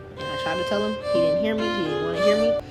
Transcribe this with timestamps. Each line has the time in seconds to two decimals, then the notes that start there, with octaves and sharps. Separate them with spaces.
0.18 C5
1.03 D5
1.58 F4
1.88 G#4
2.15 D5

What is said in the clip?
and I tried to tell him he didn't hear me, he didn't want to hear me